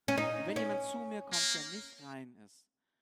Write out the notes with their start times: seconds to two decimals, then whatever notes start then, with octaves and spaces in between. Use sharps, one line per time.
0.08 C#4
0.18 D#4
0.56 C#4
1.32 A#3